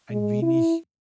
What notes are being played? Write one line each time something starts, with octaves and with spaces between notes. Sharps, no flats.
G#3
E4